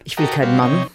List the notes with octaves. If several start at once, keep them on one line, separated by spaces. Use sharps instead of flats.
F#4 G4 A4 A#4 D#5
G3 C4 F#4 F5
C3 D#4 C#5